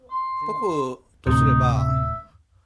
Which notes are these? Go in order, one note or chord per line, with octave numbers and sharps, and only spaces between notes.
C6
D1 C3 D#4
E5